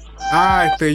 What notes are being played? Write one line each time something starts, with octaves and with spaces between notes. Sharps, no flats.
G5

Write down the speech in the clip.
ah, este,